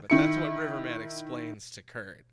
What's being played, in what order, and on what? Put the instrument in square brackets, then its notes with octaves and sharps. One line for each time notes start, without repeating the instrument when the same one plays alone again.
[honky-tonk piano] D#3 E4 C#7